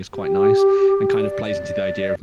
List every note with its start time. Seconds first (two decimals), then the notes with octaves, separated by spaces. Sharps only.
0.14 G4
1.20 D5
1.46 D5